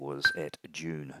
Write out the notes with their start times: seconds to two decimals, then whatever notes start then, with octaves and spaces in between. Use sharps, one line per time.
0.25 G6